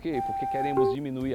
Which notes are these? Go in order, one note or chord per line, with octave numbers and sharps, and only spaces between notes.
G5
G4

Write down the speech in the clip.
quê? Porque queremos diminuir